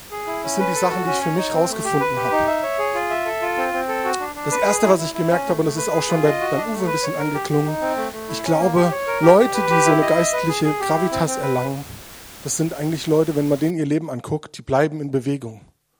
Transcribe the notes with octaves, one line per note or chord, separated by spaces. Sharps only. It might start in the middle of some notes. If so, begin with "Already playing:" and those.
G#4
E4
C#4
B4
A4
F#4
C#4
C#5
D#4
C4
A3
G4
B4
G4
D#4
E5
C#5
G#4
F4
E5
A4
F4
C4
C4
A4
F#4
D4
D4
B4
G#4
E4
E4
E4
C#4
A3
A3
B4
G#4
F4
D#5
F#4
D4
A3
B4
C#5
A#4
G4
G4
D#4
C4
A3
A3
E4
C#4
A#3
G4
C#5
A#4
G4
G4
B4
G4
E4
D#5
E5
B4
G#4
G#4
G4
E4
C4
C4
B4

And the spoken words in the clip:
das sind die Sachen, die ich für mich rausgefunden habe. Das erste, was ich gemerkt habe, und das ist auch schon bei, beim Uwe ein bisschen angeklungen, ich glaube, Leute, die so eine geistliche Gravitas erlangen, das sind eigentlich Leute, wenn man denen ihr Leben anguckt, die bleiben in Bewegung.